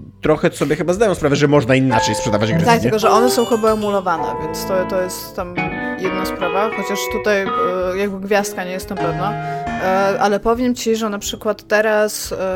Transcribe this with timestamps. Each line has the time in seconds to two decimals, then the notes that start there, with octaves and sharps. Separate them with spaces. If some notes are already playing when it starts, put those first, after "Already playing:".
1.90 C5 A5 A#5 G#6
2.51 E3
3.02 G3
3.15 G4
3.28 D#4
3.39 D5
3.51 C5
3.67 A4
3.82 G#3
4.17 A1 E4 A#4 B4 F#5 A5 B5
5.57 D#3 F#3 F#5 G#5
5.71 B3 D4
6.05 B3 D#4 A#4 C#5
6.41 G#4 A#4 G#5 B5
6.72 F#4 B4
7.46 B3 A#4 D#6
8.38 G#3
8.97 D#3 G#4 F5
9.67 D#2